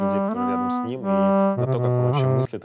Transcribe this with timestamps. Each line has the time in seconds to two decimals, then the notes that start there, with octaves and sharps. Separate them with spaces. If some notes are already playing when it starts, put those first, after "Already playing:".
Already playing: G3
0.29 A3
0.34 B3
0.96 G3
1.57 B2
1.66 C3
1.75 B2
2.13 D3
2.18 C3